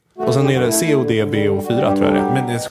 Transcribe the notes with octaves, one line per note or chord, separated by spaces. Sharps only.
A3 F#4
F#4
D3
G4
F#2 F#4
A3 E4
A3
D3
D3
G3
G3
G3 F#4
F#4
G2
G4
G3 A4
A4
F#3 G4
B2
B2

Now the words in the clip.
Och sen är det COD BO4 tror jag det är. Men det är